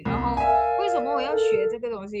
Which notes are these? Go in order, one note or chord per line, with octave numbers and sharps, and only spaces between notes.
C2
A#4 D5 E5 F5 G#5
A4 A#4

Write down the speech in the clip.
然后为什么我要学这个东西？